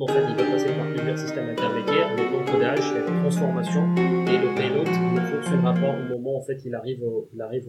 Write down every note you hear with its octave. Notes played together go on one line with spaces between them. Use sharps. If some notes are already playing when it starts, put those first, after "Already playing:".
D#3 G#4
D4 G4
D#3
D#3
D#4
G3 B4
G3 A4
B3 F#4
D3 G#4
D3 G4
F3
G#3
F3
C4 F#4
G#3 F#4
A#2 G4
F3 F#4
A#3
F3
A#3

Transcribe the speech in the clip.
en fait, il va passer par plusieurs systèmes intermédiaires, il y a de l'encodage, il y a de la transformation, et le payload ne fonctionnera pas au moment, en fait, il arrive au, il arrive